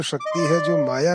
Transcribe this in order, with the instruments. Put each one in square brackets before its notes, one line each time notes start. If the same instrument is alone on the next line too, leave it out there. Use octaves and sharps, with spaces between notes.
[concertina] D6
D#5
C6
D5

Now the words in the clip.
शक्ति है जो माया